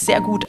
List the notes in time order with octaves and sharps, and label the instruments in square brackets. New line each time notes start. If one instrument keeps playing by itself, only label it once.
[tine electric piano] A#2 F#3 A#3 D4 A#5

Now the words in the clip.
sehr gut.